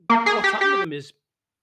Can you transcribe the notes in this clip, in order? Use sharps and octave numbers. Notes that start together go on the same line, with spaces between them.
A#3
G#4
G4
G4